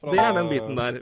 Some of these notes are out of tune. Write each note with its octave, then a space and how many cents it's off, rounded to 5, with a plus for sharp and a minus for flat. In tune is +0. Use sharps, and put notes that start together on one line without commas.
F5 +0 A5 +0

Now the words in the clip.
det er den biten der.